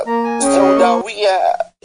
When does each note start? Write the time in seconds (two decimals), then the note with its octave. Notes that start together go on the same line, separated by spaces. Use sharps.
0.06 A#3 A#5
0.24 G#5
0.41 C#4 G#4 G5
0.58 D#5
0.76 A#3 C#6